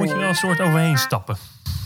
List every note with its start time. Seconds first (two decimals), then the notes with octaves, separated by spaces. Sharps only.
0.09 C5
0.21 F4
0.37 A5
0.48 A#4
0.61 F4
0.74 F5
0.94 C4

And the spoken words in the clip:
moet je wel een soort overheen stappen.